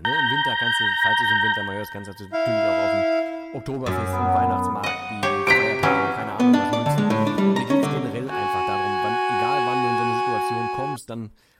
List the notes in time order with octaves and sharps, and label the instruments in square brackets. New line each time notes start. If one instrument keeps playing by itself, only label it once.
[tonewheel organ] A#5 G6
[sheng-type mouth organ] E4 F5
[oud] F#2
[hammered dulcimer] B3 A#4
[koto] D#5 F#5
G4 C#5
[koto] C3 G5 A#5 [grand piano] B6 D7
[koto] E3 F#3 C#4
[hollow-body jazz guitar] B3
D4
D5
D3
G#3
A2
D4
G3
A#5
C#4
D3
[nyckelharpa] F#4 G#5